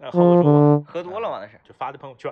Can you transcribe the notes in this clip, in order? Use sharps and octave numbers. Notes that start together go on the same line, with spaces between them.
F3
D3